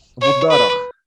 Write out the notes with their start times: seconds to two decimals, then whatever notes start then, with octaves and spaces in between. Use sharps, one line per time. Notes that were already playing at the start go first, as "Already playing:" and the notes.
0.21 C#5
0.50 B4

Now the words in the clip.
В ударах